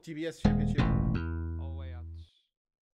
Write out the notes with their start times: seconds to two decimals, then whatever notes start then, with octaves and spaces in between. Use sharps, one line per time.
0.44 D#1 G#3
0.78 E1 A1 F2 C3
1.14 E2